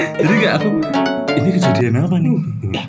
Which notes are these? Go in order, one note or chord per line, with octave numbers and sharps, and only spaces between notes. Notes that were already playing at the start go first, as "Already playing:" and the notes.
Already playing: D#3
A#4
F#3 B3 D4
D5
D3 D#5
E5
F#3 A3 C#4
F#5
D3 F5
F#3 A3 C#4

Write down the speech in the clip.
Jadi kayak aku ini kejadian apa nih?